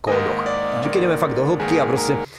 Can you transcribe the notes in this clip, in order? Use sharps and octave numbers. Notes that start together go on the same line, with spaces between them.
G#2 D#3 A#3 D#5
D5
G#2 D#3 A#3
G#2 D#3 A#3 G#4
A#4